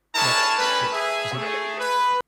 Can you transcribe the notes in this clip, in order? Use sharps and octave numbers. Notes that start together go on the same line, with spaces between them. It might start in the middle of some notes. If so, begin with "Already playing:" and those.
D4 E4 G#4 A#4 C#5 A5
G3 A3 C#4 A#4 B4
G#4 E5
A3 G#4
B4